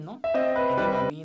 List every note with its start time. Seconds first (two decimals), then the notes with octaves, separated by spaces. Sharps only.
0.24 E5
0.34 C4 D#5
0.56 B4
0.77 G3 B4